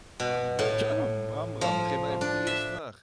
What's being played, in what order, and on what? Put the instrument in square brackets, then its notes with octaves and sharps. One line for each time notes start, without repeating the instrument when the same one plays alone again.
[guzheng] B2
A2
F3
D4
E5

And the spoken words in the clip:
Bram. Beetje. Bram, Bram, Bram. Nou, begin maar even met die eerste vraag.